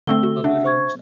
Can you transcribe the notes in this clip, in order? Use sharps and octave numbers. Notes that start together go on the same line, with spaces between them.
D3 A3 C4 A4 E6 G7
F#4
D4 E5 F#5
C5 C#6 G#6